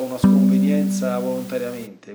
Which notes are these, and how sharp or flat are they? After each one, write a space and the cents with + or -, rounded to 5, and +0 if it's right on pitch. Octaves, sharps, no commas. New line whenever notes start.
G3 -15 B3 +10